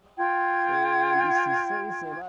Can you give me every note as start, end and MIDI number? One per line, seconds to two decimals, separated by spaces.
0.18 2.18 65
0.18 2.18 79
0.18 2.18 92